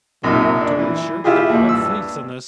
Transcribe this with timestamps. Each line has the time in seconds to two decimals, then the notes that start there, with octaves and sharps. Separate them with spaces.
0.23 A#1 F#2 C3 D#4
0.61 D4
0.79 E3
1.24 E4 F4 G4 G#4
1.49 D#2
1.69 G2 E6